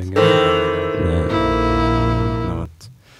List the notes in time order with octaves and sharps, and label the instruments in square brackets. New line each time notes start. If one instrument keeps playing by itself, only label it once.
[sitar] D#3 E3 [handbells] A4 A#4 C5
[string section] A#1 [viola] A#3 E4